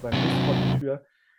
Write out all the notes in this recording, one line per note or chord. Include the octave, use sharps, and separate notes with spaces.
C3 F#3 C4 D4 F#4